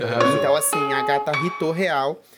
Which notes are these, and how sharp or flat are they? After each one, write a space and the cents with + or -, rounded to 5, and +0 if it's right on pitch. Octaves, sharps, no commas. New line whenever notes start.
C#5 +20
G#4 +30
C#6 +35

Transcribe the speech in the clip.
então, assim, a gata hitou real.